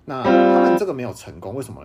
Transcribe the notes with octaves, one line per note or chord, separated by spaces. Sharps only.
G3 C4 F4